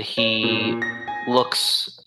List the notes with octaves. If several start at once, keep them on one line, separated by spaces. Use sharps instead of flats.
C#5
A#2
A#6
G#5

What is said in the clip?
he looks